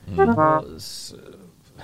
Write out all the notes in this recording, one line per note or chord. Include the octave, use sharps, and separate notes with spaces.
G4
A#3
D#3